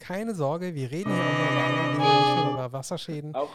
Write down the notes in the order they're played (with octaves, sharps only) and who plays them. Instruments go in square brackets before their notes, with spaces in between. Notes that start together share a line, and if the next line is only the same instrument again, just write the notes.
[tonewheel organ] C3 D4 [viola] E3 D#5
[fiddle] G#4 [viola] D5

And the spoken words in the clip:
Keine Sorge, wir reden hier auch noch über andere Dinge, nicht nur über Wasserschäden Auch